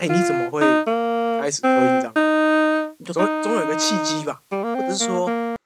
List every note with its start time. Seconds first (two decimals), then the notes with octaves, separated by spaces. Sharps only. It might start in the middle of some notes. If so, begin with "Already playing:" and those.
0.09 F4
0.61 D#4
0.87 A#3
1.64 C4
2.16 D#4
3.19 D#4
4.52 G3
4.63 A#3
4.75 C4
5.00 A#3
5.27 A#3